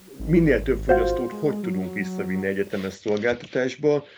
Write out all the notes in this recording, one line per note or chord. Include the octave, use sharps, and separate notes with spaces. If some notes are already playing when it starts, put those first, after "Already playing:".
G#1
F4 F#4 C5
G#3
F#3